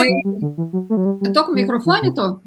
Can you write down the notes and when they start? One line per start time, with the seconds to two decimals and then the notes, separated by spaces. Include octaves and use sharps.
0.08 F#3
0.25 G3
0.42 D3
0.58 E3
0.73 F#3
0.90 A3
0.97 F#3
1.05 G3
1.21 G3
1.54 G3
1.85 E3
2.02 C3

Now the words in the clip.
Oi. Eu estou com o microfone, tô?